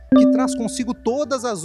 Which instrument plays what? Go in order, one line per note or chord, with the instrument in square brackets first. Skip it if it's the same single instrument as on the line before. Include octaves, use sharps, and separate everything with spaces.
[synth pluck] C4 D5